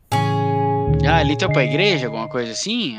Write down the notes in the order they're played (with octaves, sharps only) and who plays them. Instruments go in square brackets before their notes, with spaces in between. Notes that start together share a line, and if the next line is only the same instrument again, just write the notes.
[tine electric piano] A2 C#3 E3 [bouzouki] C#4 G#4
[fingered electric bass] D2 D#3 [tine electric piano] A#2
[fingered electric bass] D3 [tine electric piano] D#5 C7